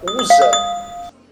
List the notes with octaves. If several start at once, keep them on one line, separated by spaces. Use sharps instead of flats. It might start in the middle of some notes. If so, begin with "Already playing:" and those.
D#6
D#6
F5
D#6
D#6